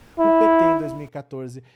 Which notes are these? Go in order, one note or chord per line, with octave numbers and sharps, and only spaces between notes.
E4